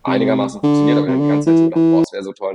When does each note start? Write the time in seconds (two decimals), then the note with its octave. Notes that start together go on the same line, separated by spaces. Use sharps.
0.07 C3
0.63 D3
1.08 C3
1.20 D3
1.46 E3
1.75 E3